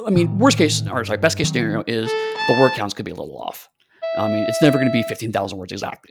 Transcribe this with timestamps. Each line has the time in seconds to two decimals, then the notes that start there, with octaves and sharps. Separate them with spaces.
0.15 A2 D#3 E3 B3
0.87 G2
1.43 D#3 F#3 C4
2.05 A4
2.37 A5
4.03 E5